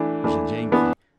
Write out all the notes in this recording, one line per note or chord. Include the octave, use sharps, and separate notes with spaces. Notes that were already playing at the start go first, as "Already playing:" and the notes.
Already playing: E3 A3 D4
E3 A3 D4
E3 B3 D4